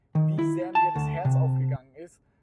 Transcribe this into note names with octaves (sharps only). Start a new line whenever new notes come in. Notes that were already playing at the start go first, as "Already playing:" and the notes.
D#3
E4
A5
D2
C3